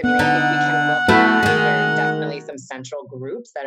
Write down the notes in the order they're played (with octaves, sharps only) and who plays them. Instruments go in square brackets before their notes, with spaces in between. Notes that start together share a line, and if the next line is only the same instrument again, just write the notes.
[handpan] B3 [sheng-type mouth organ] F#5
[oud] D3 D#4
[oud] A3 B3 E4 [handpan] F#4
[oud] D#3 G#3